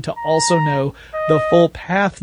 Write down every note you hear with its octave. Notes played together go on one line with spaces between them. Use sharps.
A#5
D#5